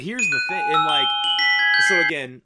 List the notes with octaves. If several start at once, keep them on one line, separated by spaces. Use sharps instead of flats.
D#7
F#6
G#5
E6
G7
F#7
B6
G#6
G6
C7